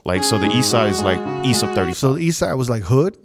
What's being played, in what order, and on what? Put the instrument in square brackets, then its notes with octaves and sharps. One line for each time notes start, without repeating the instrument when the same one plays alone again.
[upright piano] C#4 [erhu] G#4
[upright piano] G#2
[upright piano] G#3 [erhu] F#4
[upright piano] G#3
[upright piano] C#3 [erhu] F#4
[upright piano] G#3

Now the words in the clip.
Like so, the east side is like east of thirty. So the east side was like hood?